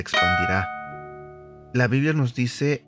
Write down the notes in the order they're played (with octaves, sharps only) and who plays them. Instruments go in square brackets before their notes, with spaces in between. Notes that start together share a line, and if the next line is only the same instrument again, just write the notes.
[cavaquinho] D#5 F#5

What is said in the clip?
expandirá. La Biblia nos dice